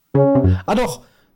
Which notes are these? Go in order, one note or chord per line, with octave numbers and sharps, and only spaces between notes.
C#3 C#4
C3
F#2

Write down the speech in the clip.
Ah doch,